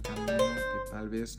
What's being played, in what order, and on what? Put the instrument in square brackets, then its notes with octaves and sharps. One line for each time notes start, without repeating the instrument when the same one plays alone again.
[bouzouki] B3
G#4
G3
C5